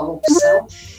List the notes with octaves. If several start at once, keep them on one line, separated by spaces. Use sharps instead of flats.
D#5
D4
F4
D5